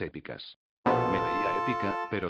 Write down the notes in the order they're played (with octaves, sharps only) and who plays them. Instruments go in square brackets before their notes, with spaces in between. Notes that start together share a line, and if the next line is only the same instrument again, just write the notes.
[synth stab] A#1 B2 [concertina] F4 A4 A5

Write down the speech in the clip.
épicas. Me veía épica, pero